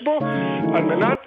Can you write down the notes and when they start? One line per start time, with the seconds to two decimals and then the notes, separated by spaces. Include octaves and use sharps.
0.20 C#3 A3 D#4 C#5 F5
0.34 D#3 F#3 C#4
0.60 D#3 E3 A3 D#4 E4
0.79 D#3 F#3 D4 D#4
1.01 D3 F#3 G3 A3 F4